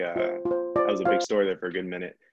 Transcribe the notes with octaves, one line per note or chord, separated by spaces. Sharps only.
F4 C5
F4
C5
F4 C5 D5
F4 C5 F5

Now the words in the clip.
uh that was a big story there for a good minute